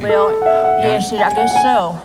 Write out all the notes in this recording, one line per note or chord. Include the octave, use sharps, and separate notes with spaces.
A4
F#5
E5
F#5
G#5
F#5
F#5
G#5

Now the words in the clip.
Well, yes, it, I guess so.